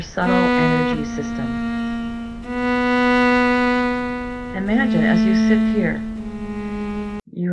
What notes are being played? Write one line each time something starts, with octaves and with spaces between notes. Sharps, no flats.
B3
A#3
B3
A3
G#3